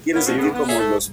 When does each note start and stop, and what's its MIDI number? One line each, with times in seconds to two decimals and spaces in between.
0.13 0.25 59
0.13 0.25 61
0.13 0.25 65
0.13 0.25 70
0.26 0.35 53
0.26 0.35 60
0.26 0.35 62
0.26 0.35 66
0.37 0.49 45
0.37 0.49 59
0.53 0.66 59
0.68 0.76 68
0.68 0.76 69
0.68 0.76 73
0.68 0.76 76
0.79 0.96 57
0.79 0.96 69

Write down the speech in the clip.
quieren sentir Beatles. como los